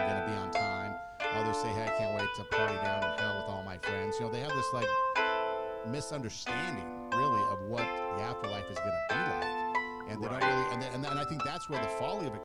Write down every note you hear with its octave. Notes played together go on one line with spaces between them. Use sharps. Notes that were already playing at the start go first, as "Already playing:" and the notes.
Already playing: B3 E4 A4 G5
F5
D4 F4 A4
E5
B4
A3 D4 A4 B4
A4
B4
B4
B4
B3 D4 A4
C5
C5
C4 E4 A4 B4
B3 D4 F4
C5
C4 F4 A4
D5
E5
B3 D4 F4 A4 G5
A5
B5
B3 D4 G4 C6
E6
E6
C4 E4 A4